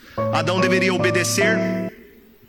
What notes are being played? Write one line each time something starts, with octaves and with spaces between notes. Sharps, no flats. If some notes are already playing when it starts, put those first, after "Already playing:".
A2 C#5 C#6
F#3 B3 C#5 C#6
A2 D5 D6
F#3 B3 E4 E5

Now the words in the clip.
Adão deveria obedecer,